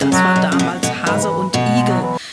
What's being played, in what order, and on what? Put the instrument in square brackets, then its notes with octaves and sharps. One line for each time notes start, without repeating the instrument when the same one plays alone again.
[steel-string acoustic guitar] C#3
[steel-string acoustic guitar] B2 [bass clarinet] F#3
[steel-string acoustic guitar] B2
C#3
B2
B2
[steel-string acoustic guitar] G#2 [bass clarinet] E3
[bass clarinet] C#3
E3
[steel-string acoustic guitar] B2
[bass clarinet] G#3
F#3
E3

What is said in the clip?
Das war damals Hase und Igel.